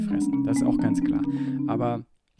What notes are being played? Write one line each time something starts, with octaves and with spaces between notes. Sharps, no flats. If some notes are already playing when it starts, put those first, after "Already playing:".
Already playing: F3
G#3 D4
C#4
C3 C#4
C#4
B3
D4
F3 C4
C#4
A#3 D4
C#4
C#3 C#4
C4
C#3 C4
D4
F3 F4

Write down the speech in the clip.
gefressen. Das ist auch ganz klar. Aber